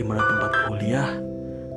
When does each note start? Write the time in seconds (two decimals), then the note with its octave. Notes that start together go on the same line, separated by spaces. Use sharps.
0.19 D6 F#6
0.53 E6 G6